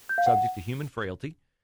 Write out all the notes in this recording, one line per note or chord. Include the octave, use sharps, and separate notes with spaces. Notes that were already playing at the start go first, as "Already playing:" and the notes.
G6
F5
F#5